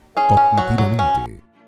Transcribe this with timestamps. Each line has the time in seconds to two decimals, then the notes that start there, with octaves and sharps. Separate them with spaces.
0.17 C#4 G#4
0.37 C#4
0.58 F#3 F#4
0.78 F#3
0.99 C#4